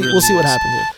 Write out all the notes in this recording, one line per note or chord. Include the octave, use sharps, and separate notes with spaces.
G6
A5